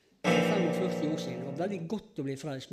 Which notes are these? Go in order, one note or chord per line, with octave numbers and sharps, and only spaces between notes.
A#1 D#2 A#2 E3 F3